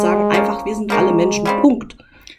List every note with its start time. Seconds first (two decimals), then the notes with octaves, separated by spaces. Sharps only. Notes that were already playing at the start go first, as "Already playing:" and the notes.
Already playing: G#3
0.34 F3 A#3 C#4
0.90 F3 G#3 A#3 C#4
1.45 C#3 G3 C4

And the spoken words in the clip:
sagen einfach, wir sind alle Menschen, Punkt.